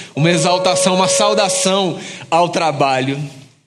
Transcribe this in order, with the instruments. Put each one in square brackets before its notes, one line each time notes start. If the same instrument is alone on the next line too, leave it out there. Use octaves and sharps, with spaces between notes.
[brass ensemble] A#4 C#5